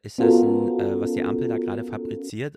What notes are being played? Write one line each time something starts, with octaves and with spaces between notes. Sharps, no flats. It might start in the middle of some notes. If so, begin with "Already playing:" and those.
B3 C#4 F4 F#4 A4 A#4